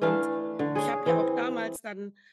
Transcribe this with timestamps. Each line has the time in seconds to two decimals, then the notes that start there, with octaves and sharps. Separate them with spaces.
0.02 E3 A3 D4 F5
0.59 D3
0.75 G#4 C#5
1.06 E3 C4